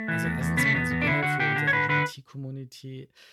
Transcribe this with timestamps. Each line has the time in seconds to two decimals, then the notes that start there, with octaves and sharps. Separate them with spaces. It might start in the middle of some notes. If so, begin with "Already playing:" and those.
Already playing: A3
0.08 E3
0.25 E2
0.41 E2
0.57 C#3 B3
0.65 A3
0.74 E2 B3
0.91 E2
1.02 D4
1.07 D3 E4
1.23 D3 F#4
1.39 D3 G4
1.56 D3
1.67 C#5
1.73 D3 B4
1.89 D3 B4